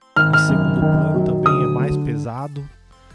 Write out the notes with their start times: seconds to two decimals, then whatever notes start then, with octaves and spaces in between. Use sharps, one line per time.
0.16 G#1 F6
0.33 F6
0.49 F#2
0.82 D#3
1.14 F#3
1.46 D2 D#6
1.79 D3